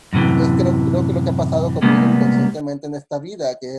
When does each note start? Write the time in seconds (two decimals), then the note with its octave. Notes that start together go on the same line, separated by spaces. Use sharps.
0.13 F#2 A2 C3 E3
1.82 C3 G3 G#3 A#3 B3